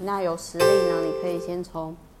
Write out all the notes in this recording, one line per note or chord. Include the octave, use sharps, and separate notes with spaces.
G4 A4 C5